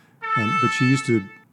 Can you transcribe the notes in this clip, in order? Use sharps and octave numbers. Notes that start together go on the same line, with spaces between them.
A4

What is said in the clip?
Um, but she used to